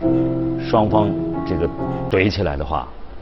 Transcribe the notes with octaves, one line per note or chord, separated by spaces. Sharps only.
C2 C3 F3 E4
E1 E2 C#3 F3 E4
C#4
C#2 C3 F3 C#4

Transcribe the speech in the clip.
双方这个怼起来的话，